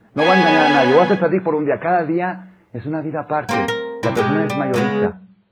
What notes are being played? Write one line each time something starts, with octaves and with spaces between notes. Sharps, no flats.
B3 C#4 G#4 G#5
A#3 C4 G4
A#4
C3 C4 E4
B2 G#3 G4
G3
C#3 G#3 B3